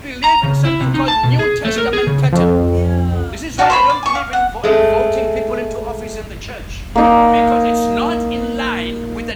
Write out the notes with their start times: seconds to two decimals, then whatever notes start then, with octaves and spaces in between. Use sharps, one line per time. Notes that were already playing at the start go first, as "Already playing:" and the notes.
0.24 A#5
0.43 C#3
0.65 E4
0.80 C3
0.94 D#4
1.08 A5
1.23 B2
1.39 G#4
1.65 A3
1.78 A#4
1.93 G#4
2.07 C#3
2.33 F2
3.58 D#4 F#4 F5 A5
3.70 C5 C#5 B5
3.90 D5
4.03 G#5 C#6
4.15 F5
4.33 F#5
4.64 G#3 A3
6.96 A#3 D#4